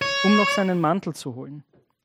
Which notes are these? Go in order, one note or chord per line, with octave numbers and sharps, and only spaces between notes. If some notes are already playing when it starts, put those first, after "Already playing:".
C#5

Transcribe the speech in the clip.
um noch seinen Mantel zu holen.